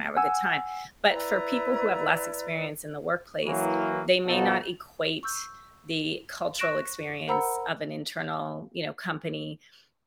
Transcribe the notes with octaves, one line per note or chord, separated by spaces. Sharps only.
F#5 G#5 E6
E4 B4 D5 A#5
E3 F#3 A#3
B2 F3 B3 D#4 F#4 A4
C#6 E6 G6
C#6 F#6 A#6 D7 E7
A#4 C5 F#5 A#5 B5 E6